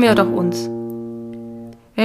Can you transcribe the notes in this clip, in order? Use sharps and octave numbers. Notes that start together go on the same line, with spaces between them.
A#2 A#4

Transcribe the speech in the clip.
wir doch uns. Wir